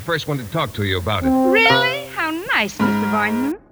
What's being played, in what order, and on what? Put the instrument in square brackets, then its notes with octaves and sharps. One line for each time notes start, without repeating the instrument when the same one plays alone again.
[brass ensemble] C4
[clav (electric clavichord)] C3 F5
[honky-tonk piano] G#2 B5 F6